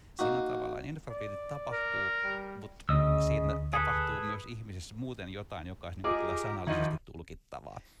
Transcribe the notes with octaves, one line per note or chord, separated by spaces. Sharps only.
A#3 D#4 F#4
D5
A#4
G3
D2 C#3 D#5 E6
G#4 A4 B4
F4 G4 G#4 A#4 D#5 A#5 D6
D#3 F3 D#4 E4 F#4